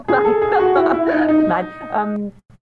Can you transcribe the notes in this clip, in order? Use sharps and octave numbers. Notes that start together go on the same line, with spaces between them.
G#4
A4
G#4
F#4
E4
E4
D#4
D#4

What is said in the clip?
Nein. Nein. Ähm,